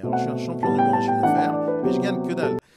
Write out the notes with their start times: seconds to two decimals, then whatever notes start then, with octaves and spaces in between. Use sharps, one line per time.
0.03 B2 A3 C4
0.13 F#5
0.63 A2 G3 B3 A5
0.79 G5
0.93 A5
1.08 G5
1.23 E3 A3 D4 F#5
1.38 F#5
1.53 D5
1.68 B4
1.83 C3 F#3 B3 G4
2.43 B2 G3 A4